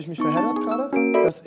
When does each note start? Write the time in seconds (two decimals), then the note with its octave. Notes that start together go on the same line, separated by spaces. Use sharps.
0.18 B3 D#4 C#6
0.37 D4 A5
0.56 G#4
0.71 E6
0.93 A#3 C#4 F#4 A#4 D7
1.14 F#4 A4 D5 E5 B5